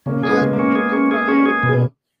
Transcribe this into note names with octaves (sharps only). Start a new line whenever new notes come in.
C#3 A#3 C#4
C#4 G#4
G#3 B3
C#3
A#3
C#4
G#4
C#4
G#4
C#4
G#4
B2